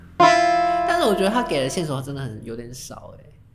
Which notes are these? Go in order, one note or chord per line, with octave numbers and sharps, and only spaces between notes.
E4 F4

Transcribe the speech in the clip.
但是我觉得他给的线索真的很有点少哎，